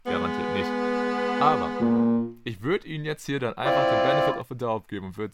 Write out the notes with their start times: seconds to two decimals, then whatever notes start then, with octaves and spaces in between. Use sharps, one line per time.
0.07 G#3 B3
1.81 A#2
3.65 C4 E4 F4 D5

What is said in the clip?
Garantiert nicht. Aber ich würde ihnen jetzt hier dann einfach den Benefit of the Doubt geben und würde